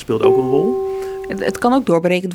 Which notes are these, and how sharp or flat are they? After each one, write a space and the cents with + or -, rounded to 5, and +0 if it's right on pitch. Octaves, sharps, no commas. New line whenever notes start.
G4 -30